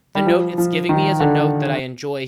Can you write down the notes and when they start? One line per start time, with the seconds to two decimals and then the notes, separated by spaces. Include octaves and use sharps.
0.15 G3
0.26 F3
0.58 F3
0.89 D#3
1.20 D3